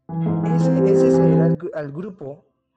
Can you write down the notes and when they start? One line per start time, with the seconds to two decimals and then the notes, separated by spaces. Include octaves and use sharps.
0.09 E3
0.26 G#2
0.43 E3
0.61 C4
0.78 G3
0.96 C4
1.13 E3
1.31 E3